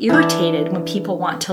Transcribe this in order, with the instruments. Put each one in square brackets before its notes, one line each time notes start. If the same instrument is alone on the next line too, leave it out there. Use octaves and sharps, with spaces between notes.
[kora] E3 D4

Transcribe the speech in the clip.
irritated when people want to